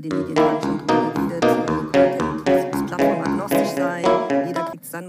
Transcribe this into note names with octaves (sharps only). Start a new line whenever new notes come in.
F#2
D#3 A#3 E4
C#2
B2 A#3 D#4
C#2
B2 A#3 D#4
D#2
C#3 F#3
D#2
C#3 F#3
C#2
C#3 E3 G#3
C#2
C#3 E3 G#3
C#3
F#3 A#3 E4
C#3
E4